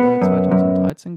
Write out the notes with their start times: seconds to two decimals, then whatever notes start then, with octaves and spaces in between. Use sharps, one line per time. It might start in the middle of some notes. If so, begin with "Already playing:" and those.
Already playing: B3
0.22 F#2
0.51 F#2